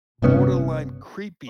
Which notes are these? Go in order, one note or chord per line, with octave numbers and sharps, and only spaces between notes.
G1 C3 B3 C#4